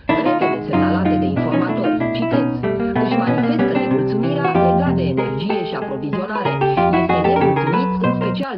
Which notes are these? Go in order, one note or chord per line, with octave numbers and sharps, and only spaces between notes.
D#3 D4 E4
D#4 F4
G#3 E4 F#4
F#2 D#4 F4
G#3 D#4 F4
B2 D4 E4
C#4 D#4
A3 D4 E4
D#4 F4
B2 D4 E4
E4
B2 C#4 D#4
G3 A3
A#3
B2 A3 B3
A#3 C4
B2 B3 C#4
B3
A#3
G3 B3 C#4
C4 D4
C3
E3
F#4
F2 F4 G4
C3
G#3 G#4 A#4
G#3 G4 A4
G#3
G#3
B4
C#3 G#4 A#4
G4 A4
F2 F4 G4
E4 F#4
F2 F#4 G#4
G4 A4
A#4
C#3 G4 A4
G#4 A#4
A#4
F#3 A4 B4
B2 C5
A#4 C5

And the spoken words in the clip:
repede semnalate de informatori. Citez, își manifestă nemulțumirea legat de energie și aprovizionare. Este nemulțumit în special